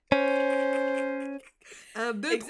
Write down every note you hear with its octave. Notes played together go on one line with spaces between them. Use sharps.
C#4 C5